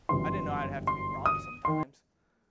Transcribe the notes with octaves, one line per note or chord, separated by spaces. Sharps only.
G1 F#2 E3 C6
C6
D#6
D#3 C6